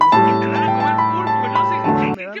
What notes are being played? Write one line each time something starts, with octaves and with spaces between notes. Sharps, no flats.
B5
A2 G3 A5
A5
G5
A5
B5
A5
B5
E2 D3 F#3 A3 A5